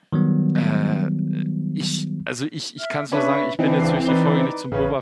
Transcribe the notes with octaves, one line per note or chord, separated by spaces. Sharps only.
D#3 F#3 G3 B3
E5 F6
C#4 D4 B4 E5 B5 C#6
E3 C4 D4 D#4 B4
C#2 C7
D#4 B4 D5 D6 G7
A1 C#3 C#4 B4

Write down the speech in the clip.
Äh, ich, also ich, ich kann es nur sagen, ich bin jetzt durch die Folge nicht zum Boba